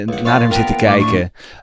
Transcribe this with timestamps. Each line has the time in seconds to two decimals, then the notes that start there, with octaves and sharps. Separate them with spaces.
0.08 C#2 F#5
0.25 A#1 F4 C#5 A5
0.51 B3 A#4 G5
0.87 A2 D6
1.00 D4 C#6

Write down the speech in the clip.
naar hem zit te kijken,